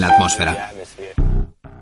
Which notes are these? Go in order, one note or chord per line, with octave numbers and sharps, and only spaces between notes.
G5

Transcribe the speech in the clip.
la atmósfera.